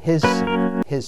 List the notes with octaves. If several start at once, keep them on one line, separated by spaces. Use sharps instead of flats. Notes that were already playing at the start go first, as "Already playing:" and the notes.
F#3 A#3 C#4 B4
A#4